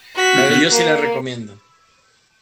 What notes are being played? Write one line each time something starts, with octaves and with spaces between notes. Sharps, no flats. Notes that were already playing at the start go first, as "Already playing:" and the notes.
F#4 B6
A#3